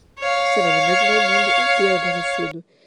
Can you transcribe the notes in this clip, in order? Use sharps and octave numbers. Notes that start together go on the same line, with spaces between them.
C#5 F5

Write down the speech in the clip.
Selena imaginou o mundo inteiro adormecido,